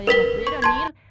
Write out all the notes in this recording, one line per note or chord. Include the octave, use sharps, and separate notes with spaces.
A#4 B4 B6 G7
C#6
A5 C6 G#6